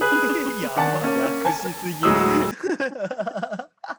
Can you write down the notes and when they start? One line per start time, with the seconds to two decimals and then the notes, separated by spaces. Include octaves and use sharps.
0.01 G#4 B4 F#6
0.76 D#3 D4 F#5 G#5 A5 A6
1.01 A#3 C#4
1.45 G#5 A5
2.03 D2 A2 F#3 G#3 D#6 E6